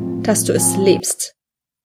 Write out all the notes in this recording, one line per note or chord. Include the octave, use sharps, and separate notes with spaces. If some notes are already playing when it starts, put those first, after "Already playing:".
Already playing: A2 F3 G#3 C4 F4
A2 F3 G#3 C4 F4 G#5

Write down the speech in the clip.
dass du es lebst.